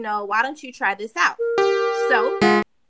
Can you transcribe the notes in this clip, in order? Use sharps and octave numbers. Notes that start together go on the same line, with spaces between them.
A#4
G4
G#3 F4 F#5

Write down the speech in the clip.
know, why don't you try this out?" So